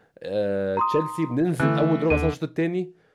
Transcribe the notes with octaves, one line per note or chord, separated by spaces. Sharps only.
A#5 C6 D#6
D3 E3 A3 F#6
D#2 D3 D#7